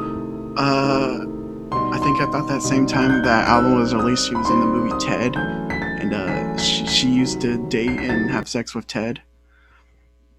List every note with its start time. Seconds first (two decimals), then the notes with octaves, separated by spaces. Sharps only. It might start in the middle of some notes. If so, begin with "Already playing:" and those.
Already playing: C3 D#3 A3 E4 D#6
0.81 C3 D#3 A3 E4
1.72 B2 G3 D#4 C6
2.02 C6
2.63 B2 G3 D#4
2.94 G6
3.02 F#6
3.10 G6
3.24 G6
3.46 F#6
3.54 D#3 G3 C4 E6
3.99 D#6
4.35 B5
4.45 D#3 G3 C4 C6
4.91 D#6
5.36 F#2 E3 A3 G6
5.70 B6
5.82 A6
6.27 F#2 E3 A3 B6
6.58 B6
6.87 B6
7.18 C3 D#3 F#3
7.88 C7
7.98 B6
8.09 C3 D#3 F#3 A6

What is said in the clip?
Uh, I think about that same time that album was released, she was in the movie Ted, and uh, she she used to date and have sex with Ted.